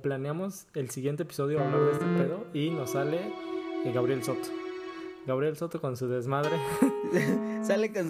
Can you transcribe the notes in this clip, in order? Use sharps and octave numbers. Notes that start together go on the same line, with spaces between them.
D3 G4 F5
E4 A4 B4
F3
B4
E4 F#4 C#6
G#4 A#4
A3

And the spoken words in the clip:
planeamos el siguiente episodio hablar de este pedo y nos sale eh, Gabriel Soto. Gabriel Soto con su desmadre. sale con